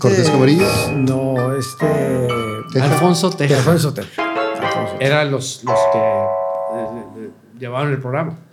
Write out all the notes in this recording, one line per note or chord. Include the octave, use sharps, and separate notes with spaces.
G3 G#5 D#6 D#7 G7
E1 A1 D#3 D#7
C#3
D6 A6
F2 G#3 A#3 E5 C6 A#6
D6 E6 C#7 F#7
F#4 G4 D5 G5 D6
E4 G#4 F5 G#5 C6
A4 C#5 F5 E6
G4 C5 D#5 B5 C6
C#5 E5 F#5 A5 B5 C6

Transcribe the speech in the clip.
¿Cortés Camarillo? No, este. Teja. Alfonso Teja. Alfonso Teja. Alfonso Teja. Eran los, los que eh, eh, llevaban el programa.